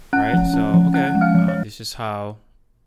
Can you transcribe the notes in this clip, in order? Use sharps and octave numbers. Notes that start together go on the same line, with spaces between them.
C#4 F#5 F#6
F3
C#4
F3
C#4 F#5 F#6
G#3
F5 F6
F3
C#5